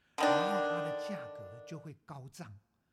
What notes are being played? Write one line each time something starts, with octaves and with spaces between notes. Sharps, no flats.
D3 D#3 D4